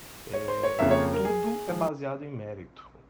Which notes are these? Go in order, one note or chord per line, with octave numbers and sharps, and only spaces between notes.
C#5
C5
C#5
F2 C#3 F3 A#3 E5
C#5
A#4
G#4
F3 G#3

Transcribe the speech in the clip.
é, tudo é baseado em mérito.